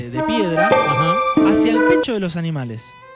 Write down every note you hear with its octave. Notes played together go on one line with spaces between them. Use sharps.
D#4
D#5 G5
C5 A5 D6
A3 D#4
B4